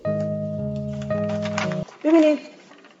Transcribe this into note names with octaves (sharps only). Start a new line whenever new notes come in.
G#2 D#3 G#3 D#5
E2 C#3 G#3
G#2 E3 G#3 D#5
D#3 F#3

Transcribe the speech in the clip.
ببینید